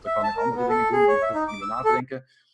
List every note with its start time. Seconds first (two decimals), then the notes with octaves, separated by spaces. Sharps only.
0.06 E5
0.23 A5
0.37 A#4
0.55 B3
0.69 A4
0.93 G#4
1.08 C#5
1.22 E5
1.35 D#4
1.48 D6
1.62 E6
1.85 A4